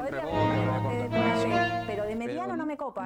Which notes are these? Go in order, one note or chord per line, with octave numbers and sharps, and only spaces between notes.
A1 G#2 F3 G#3 D#4
A2 F3 A#3 E4
F4